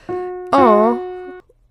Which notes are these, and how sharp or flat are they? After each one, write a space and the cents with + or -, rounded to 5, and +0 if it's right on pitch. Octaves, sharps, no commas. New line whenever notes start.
F#4 -35
F#4 -25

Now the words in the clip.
ja.